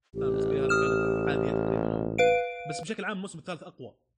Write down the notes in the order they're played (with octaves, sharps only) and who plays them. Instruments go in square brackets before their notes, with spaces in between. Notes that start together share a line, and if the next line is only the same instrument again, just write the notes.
[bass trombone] A1 [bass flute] G4
[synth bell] D#6 F6 E7
B4 F5 D7